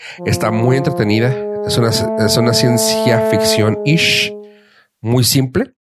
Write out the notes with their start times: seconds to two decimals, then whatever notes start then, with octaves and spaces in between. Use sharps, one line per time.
0.20 F3
1.05 G#3
1.89 A3
3.57 G#3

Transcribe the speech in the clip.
Está muy entretenida. Es una, es una ciencia ficción ish, muy simple,